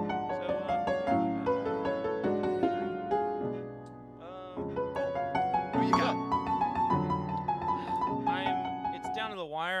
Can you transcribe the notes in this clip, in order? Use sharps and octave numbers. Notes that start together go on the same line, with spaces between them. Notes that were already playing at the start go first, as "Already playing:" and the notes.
Already playing: G#2 F3 G#3 D4 A5
F#5
C#5
D5
F5
C#5
A2 F#3 C#4 F5
B4
A4
C#5
A4
G#2 G#3 D4 F#4
F#4
F4
F#4
G#4
B2 G#3 B3 D4
F2 C#3 G#3
B4
C#5
F5
F#5
G#5
B2 F#3 A3 C#4 A5
C#6
B5
A5
G#5
A5
F2 D3 F#3 B5
B5
A5
G#5
A5
B5
A5
B5
B2 G#3 C#4 A5
G#5
F#5
F#5
G#5
F#5